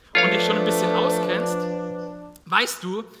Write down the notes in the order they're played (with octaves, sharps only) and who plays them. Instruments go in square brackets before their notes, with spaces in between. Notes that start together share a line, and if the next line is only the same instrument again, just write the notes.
[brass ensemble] F3 D4 [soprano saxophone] A3 [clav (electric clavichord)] F4 C#5 F5 [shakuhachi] B4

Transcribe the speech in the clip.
und dich schon ein bisschen auskennst, weißt du,